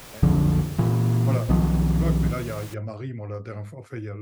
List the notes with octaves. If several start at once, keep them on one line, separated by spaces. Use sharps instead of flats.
B1 F2 D3 F3
A#2 E3
B1 D#3 F3